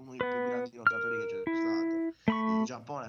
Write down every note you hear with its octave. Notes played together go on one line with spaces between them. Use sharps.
B3 B4
A#4 F6
E4
A3 B5 C#6